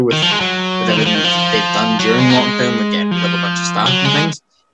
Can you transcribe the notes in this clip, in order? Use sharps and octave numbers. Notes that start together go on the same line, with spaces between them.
D#3
F3
G#3
F#3
F3
D#3
F3
D#3
F3
F#3
G#3
A#3
G#3
F3
F#3
G#3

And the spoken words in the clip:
with with everything they've done during lockdown with getting rid of a bunch of staff and things.